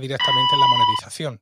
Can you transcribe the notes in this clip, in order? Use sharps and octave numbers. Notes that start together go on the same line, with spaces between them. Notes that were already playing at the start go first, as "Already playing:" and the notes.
B5